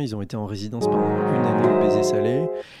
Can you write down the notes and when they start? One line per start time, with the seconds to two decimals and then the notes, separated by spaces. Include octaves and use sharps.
0.81 G#2 D#3 F#3 G#3
1.64 F#4 C5 E5 F#5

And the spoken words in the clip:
Ils ont été en résidence pendant une année au Baiser Salé.